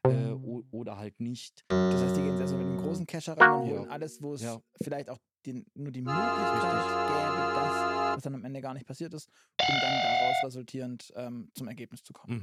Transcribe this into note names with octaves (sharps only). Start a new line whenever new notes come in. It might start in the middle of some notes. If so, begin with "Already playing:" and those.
C3
F#2
A#3 F#4
F#2 F4 G#4 E6 F6
F5 F#5